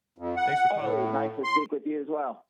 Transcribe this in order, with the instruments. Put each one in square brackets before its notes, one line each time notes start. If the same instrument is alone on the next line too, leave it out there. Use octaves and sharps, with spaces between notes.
[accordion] F2
F#5
A2
C6